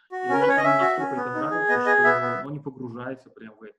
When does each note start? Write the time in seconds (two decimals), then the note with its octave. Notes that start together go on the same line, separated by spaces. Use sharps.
0.12 F#4
0.29 C#4 A#4
0.41 B4
0.47 C#4 C#5
0.57 D#5
0.64 C#4 E5
0.81 F#4
0.99 C#4
1.17 B3
1.35 D#4
1.51 G#4
1.69 B3 D#5
1.86 G#4 D#5
2.04 B3 E5
2.21 B3